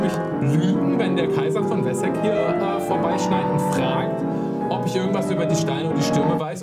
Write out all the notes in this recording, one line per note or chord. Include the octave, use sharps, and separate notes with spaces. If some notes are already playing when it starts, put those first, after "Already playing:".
Already playing: E3 G#3 C4 F#4
D3 F#3 A#3 D4
C#3 F#3 A#3 C#4 E4
F4
F#4
G4
D#3 F#3 A3 G4
A#2 G3 B3 G#4
G#4
E3 A3 C4 A4
D#5
D#5
E5
F3 A3 D4 F5
G5
A2 F#3 B3 D4 G#5
A#5
A5
D3 F#3 B3 D4 A5
A5
A5
C3 E3 A3 C4
E3 G3 A#3 C#4
B2 G#3 B3 G#5
D3 G3 B3 E5
E5
D#5
D#5
A2 E3 G#3
D3 F#3 A#3 C#4
D#5
G#5
A5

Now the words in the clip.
mich lügen, wenn der Kaiser von Wesseck hier äh, vorbeischneit und fragt, ob ich irgendwas über die Steine und die Stürme weiß